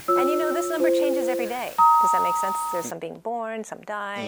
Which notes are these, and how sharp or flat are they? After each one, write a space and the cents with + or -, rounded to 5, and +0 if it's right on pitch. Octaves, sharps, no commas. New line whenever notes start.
F4 +20 C#5 +0 E6 +0
F4 -35 C5 +0
A#5 +0 D#6 +25